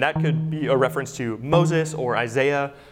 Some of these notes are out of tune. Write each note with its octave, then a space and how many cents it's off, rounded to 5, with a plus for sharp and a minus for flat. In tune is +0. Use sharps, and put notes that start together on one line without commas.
D#3 +35
D#3 -5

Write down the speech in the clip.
That could be a reference to Moses or Isaiah